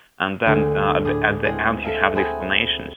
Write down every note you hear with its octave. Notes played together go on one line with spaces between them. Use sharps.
D2 D3 A3 G#4 G#5
A2 D4 G#4
G#3 B3 C4 E4 G#4
A4 E5 F5 G#5 A#5
C4 F#4 G#4 E5 G#5 B5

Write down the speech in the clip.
and then uh, at, the, at, the, end you have the explanation.